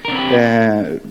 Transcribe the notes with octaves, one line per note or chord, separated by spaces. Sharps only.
C4 D4 G4 A#4 B4